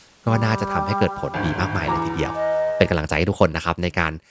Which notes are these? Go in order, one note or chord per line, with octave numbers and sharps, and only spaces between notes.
G3
G#1 D2 G2
E2 E4 A#5 D6
D#5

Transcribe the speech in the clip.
ก็น่าจะทำให้เกิดผลดีมากมายเลยทีเดียวเป็นกำลังใจให้ทุกคนนะครับในการ